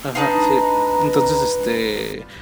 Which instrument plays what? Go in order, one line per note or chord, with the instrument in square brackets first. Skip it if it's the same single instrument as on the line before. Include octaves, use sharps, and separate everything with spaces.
[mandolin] D4 D#4 F4 [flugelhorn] B4 [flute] A#5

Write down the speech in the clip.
Ajá, sí. Entonces, este,